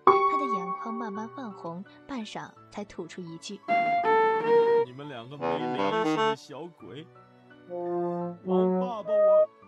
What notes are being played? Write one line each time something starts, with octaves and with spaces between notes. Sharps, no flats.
G4 C#6
F5
A4
A#4
E2
B2
G2
A3
D#3
A3
F3
F#3
D#5